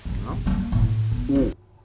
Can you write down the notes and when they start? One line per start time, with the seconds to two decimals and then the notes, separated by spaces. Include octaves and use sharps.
0.05 F2 A2
0.30 A#1
0.46 G3 A#3
0.72 A2
1.12 B3
1.35 D#4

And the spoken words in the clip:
Ne? Uh,